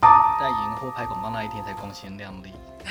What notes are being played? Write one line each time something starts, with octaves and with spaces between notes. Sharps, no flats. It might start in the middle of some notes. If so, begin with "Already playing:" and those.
A5 A#5 D6 D#6